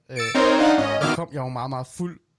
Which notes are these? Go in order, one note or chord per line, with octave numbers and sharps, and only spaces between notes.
E6 A6 C#7 D7
C4 D#4 A#4 C5 C#5
D4 D#4 F5 F#5
G#1 C#4 D#5
B2 D#3 E5 D6 F6